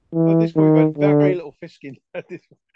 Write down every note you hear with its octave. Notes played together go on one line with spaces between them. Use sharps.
E3
D#3
D3